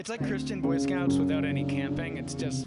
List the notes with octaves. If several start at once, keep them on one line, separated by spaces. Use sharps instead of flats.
D2 C4
C#3 C#4
F#2 C#4
C#3 C#4
D4
C#4
D4
E2 C#4
C3